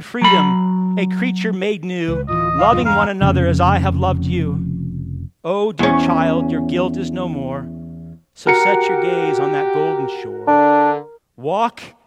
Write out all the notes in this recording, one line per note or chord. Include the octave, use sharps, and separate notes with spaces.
F#3 B5
C#2 B4
D1 E3 F4 D#5
F5
E2 G2 C#3 F4
F5 A#5
F1 F2 C#3
E2 C#4
F#4 G4 A#4 C#7
D3 D4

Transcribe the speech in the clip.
freedom, a creature made new, loving one another as I have loved you. Oh, dear child, your guilt is no more. So set your gaze on that golden shore. Walk